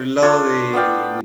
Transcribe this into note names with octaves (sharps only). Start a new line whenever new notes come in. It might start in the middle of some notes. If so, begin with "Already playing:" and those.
D4 F4 A4 C#5
B3 D5 F5 G5